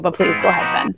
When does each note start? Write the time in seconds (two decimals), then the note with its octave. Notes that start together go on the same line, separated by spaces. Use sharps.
0.20 G#2 B3 C4 E4 F4
0.39 F3 C#4 E4 C5
0.58 F3 B3 D#4 F#4 G4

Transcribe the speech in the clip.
But please go ahead, Ben.